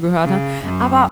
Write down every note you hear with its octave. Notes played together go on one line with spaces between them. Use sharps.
C#3
F#2